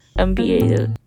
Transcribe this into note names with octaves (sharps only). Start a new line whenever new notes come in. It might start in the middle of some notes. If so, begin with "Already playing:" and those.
F#1
A#3
A2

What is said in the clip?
NBA 的